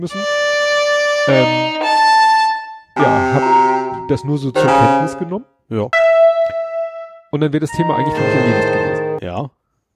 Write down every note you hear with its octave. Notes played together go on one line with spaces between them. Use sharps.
D5
D#4
A5
C3 G#5 D6
F#4 A#5
D#3 G4 C5
C#3
E5
D#3 A#5
A2 G#4 C5 A5